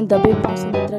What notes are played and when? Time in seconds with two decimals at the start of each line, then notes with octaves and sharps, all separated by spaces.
0.13 G4 F5 G5
0.29 F#2 A2 D3 G#3
0.44 F#3 A#3
0.73 F#2 F#3 G3 B4 D#5 G#5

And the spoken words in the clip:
दबे पाँव सुमित्रा